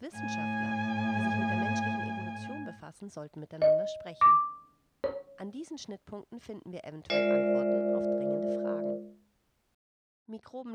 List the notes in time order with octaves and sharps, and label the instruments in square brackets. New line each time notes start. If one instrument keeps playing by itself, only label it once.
[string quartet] A2 G#5
[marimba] D#5
D6
C#5
[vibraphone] G#3 F4 A#4 C5 D5 E5